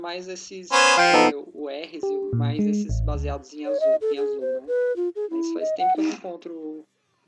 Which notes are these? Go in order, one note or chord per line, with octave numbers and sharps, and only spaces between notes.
B3 C#4 C5
F3 F5 G5
B3 D#4 A4
G4
A#2
G#3
A1
D2
C#5
D#5
A4
G#4
C5
B4
F4
G#4
E4
D#5
F#5
D#4